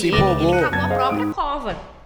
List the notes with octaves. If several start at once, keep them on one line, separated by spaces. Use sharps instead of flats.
C#2 C#3 B4 D6 A6 A#6
F#6 C#7 D#7
F#1 F#2 B3 A5 G#6
G#4 C5 D#5 F5
G#2 D#6 D7